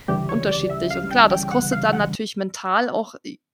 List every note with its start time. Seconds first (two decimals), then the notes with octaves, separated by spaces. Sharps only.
0.08 D2 C#3 E3 G3 G4
0.29 C#5
0.49 D5
0.70 E5
0.90 F5
1.11 G5
1.31 G5
1.51 F#5
1.72 F5
1.93 F#5